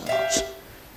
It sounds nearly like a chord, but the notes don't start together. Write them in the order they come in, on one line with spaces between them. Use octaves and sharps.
F5 E5 G4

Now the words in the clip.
de nós.